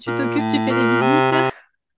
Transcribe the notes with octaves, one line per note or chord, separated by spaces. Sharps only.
A#2
A2
A#2
C3
C3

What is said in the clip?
tu t'occupes, tu fais des visites,